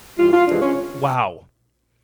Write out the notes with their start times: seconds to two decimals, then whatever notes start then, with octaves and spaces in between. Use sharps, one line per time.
0.17 G2 E3 G3 F4
0.33 F4
0.46 F2 C3 E3 G#3 D4
0.61 C#4